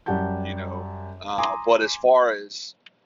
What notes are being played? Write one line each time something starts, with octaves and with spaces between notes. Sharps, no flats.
F#2 G3 G4 F#5 A5 G6
G#5 A#5 C6 D6 D#6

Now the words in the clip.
you know. Uh, but as far as